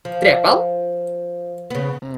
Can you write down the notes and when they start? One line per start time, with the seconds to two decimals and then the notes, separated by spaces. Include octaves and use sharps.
0.05 F3
1.70 C#3 B3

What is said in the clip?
Drepe han, Mm.